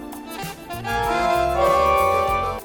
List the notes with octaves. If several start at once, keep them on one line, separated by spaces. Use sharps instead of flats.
A#3 G#5
E4 F4
E5
G4 B4 C#5 D5